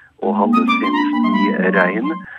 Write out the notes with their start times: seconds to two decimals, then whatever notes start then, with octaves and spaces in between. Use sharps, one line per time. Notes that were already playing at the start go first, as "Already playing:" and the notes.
0.23 G#3
0.33 A3
0.43 A#3
0.53 C4 D#6
0.68 C#4 D6
0.83 D4 C6
0.93 A#5
0.98 D4 B5
1.13 A#3 B5
1.23 G3 C6
1.29 G#3 B5
1.54 F#3
1.63 F3
1.73 C6
2.04 C6